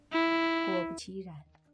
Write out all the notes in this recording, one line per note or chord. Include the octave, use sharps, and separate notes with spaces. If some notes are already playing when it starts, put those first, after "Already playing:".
E4